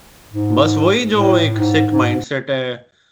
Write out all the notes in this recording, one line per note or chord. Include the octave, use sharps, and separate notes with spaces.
G#2
A2
G#2
G#2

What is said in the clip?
بس وہی جو ایک سکھ مائنڈ سیٹ ہے۔